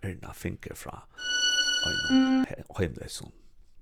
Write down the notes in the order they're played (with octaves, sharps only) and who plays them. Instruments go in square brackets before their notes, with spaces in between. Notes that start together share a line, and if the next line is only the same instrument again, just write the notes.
[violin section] F#6
[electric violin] C4